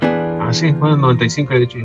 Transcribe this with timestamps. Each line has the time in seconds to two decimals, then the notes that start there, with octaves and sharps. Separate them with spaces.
0.02 E3 B3 D4 G#4